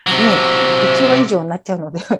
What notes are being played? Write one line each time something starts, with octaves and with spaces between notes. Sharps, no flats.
C3 F#3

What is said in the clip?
ね、い1話以上になっちゃうので、